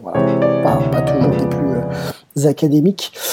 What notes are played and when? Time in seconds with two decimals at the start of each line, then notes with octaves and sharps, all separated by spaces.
0.15 C3 E3 G#3 C4 C#5
0.42 D5
0.67 D2 C3 E3 C#5
0.94 D#5
1.08 D5
1.21 F2 C#3 F3 G#3 B3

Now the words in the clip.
voilà, pas, pas toujours des plus euh, académiques,